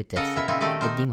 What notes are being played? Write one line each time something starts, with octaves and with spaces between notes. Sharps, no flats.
C#3 A4 A#4 D#5 F#5
B2 E4 A#4 E5
A#2 C#3 C4 D#4 E4
D#3 A3 G4 D5 D#5
D#4 A#4 C5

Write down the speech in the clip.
ترسي. الديم